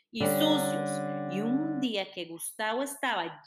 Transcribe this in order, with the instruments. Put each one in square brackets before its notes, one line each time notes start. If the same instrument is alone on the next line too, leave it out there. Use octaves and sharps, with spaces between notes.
[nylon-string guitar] D3 G3 C#4